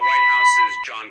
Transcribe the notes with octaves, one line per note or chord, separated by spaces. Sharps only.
B5